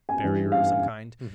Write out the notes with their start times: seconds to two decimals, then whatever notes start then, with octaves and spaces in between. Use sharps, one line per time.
0.09 G#5
0.23 G2 E3 G3
0.52 F5